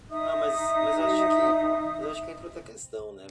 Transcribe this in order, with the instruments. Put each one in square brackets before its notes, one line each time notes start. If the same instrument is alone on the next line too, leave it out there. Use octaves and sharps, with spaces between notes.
[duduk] D#4 [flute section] D#5 E5 D#6